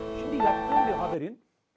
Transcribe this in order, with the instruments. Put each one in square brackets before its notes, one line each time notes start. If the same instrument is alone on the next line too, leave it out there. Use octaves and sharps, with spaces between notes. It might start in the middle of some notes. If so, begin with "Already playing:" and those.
Already playing: [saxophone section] A2 E3 A3
[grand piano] A5
G5
A5
G5